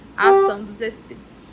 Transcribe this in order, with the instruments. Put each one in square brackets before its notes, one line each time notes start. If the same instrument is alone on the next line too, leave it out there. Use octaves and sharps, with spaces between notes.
[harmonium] G4